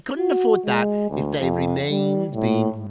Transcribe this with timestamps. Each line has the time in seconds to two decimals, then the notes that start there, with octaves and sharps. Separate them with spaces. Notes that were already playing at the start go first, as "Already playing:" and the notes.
0.18 F#4
0.65 G#3
1.10 D2
1.40 F2
1.91 G3
2.35 A2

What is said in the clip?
couldn't afford that if they remained being